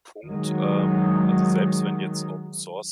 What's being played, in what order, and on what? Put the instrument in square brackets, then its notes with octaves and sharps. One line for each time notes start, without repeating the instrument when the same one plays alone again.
[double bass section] D#3 F#3 G#3